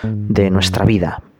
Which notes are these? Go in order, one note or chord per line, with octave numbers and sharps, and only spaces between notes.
A2
G#2
F#2
F#2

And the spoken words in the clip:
de nuestra vida,